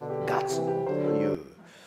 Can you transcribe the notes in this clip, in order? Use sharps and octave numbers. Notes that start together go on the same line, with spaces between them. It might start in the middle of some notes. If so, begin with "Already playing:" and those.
Already playing: B2 D3
G4
G4
C3 E3 G4
G4
D3 F#3 C5
A4